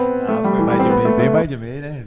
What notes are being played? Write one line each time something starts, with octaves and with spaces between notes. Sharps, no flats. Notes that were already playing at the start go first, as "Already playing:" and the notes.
Already playing: B3 C4
A3
G3
E3
G3
C4
B3
A3
A3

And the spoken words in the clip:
Ah, foi mais de meio, bem mais de meio, né?